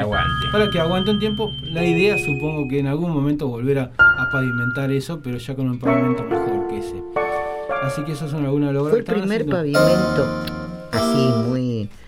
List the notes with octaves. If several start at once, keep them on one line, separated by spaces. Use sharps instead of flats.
C#2 B2 D#6 F6 G#6 G7
F4 G#4 F#5 D#7
F6
C#4 A#4 E5 C#6
F4 A4 F#5
A4 D5 F#5 C#6
C#5 F5 D6
D#2 F3 C4 D#5 F5 F#5
A#3 E4 G4